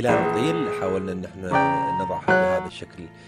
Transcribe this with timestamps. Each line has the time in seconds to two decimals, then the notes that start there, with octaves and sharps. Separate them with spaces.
0.08 A#1 E3 D5
0.23 G#4
1.51 C#3 D5 G5 A#5
2.28 F#3 C#5 F#6